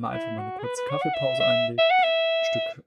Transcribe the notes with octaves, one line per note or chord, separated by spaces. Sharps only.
E4
F#4
G#4
B4
B4
C#5
F#5
E5
E5
E5
F#5
E5